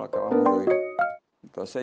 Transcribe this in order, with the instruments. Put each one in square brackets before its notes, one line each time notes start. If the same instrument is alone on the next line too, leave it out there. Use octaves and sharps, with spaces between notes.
[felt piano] C5
B3 D4 A#4
[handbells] D5 G5 C6
[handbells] F#4 C#5 [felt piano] D#5 C#7
[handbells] F5 F6